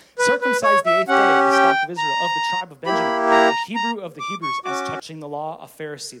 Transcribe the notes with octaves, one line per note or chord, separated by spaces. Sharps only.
B4
B4
C#5
E5
C#4 G4 F#5
G5
A#5
A#3 E4 G4 B5
A#5
A#5
D6
C#6
C#4 F#4 D6